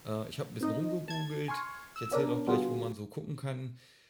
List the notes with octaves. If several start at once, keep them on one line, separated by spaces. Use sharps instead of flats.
C4 D#4 D#5
A5 G#6
G#5 C6 C#6 F6
E6
B3 C#4 D4 A#4
D3 G3 B3 F4 F#4 G#4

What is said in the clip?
Äh, ich habe ein bisschen rumgegoogelt. Ich erzähle auch gleich, wo man so gucken kann.